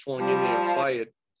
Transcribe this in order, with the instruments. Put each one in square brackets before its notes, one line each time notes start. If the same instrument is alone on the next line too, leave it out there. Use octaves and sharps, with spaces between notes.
[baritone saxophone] F3 [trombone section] G3